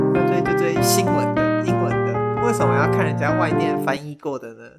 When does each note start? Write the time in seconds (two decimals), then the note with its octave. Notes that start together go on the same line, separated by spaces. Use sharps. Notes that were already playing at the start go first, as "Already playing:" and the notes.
Already playing: C3 D#3 G3
0.15 F4
0.46 G4
0.76 A#2 G3 F4
1.07 D4
1.37 D#4
1.68 A#2 G3 F4
1.91 G4
2.14 G#4
2.37 G#4
2.60 A#2 F3 G#4
2.83 G4
3.28 D#4
3.51 D3 G3 F4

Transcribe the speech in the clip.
要追就追新闻的英文的，为什么要看人家外电翻译过的呢？